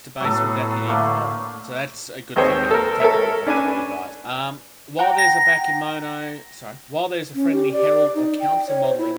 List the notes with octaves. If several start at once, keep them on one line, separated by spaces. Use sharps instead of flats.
A2 F#3 B3 A4
D3 A3 A#3
D#2 G#3 C4 D#4 C5 C#5
A4 A#4
A4 A#4 C#5 E5
C#4 D4 B4 G#5
F#5 G5 A#5
A#6
C#4
G4
D5
D#4
G5
C#5
C5
E4